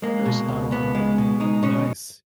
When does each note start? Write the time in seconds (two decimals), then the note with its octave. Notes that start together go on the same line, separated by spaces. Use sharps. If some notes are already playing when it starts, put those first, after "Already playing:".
0.02 G#3 A#3
0.25 B2
0.48 C#2
0.71 C#2 B3
0.95 G#3
1.18 B2
1.40 G#3 D#4
1.63 B2 C#4